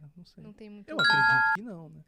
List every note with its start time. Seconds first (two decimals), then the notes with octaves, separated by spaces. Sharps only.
0.99 F6
1.04 G#6
1.10 A5